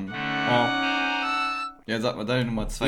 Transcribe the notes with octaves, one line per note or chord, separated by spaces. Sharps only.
D3 A3 C#4 D#4 F#5 D6
C5 G#5 A#5
A5 E6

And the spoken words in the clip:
Mhm. Oh. Ja, sag mal deine Nummer 2.